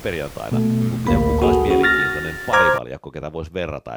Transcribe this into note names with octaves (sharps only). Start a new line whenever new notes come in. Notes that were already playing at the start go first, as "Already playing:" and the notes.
B2 A3
A1 D2 A#3 B5
F#4 G#4 A4
C#4 F#4
F6 A6 A#6
C5 A#5 D6 F6 G#6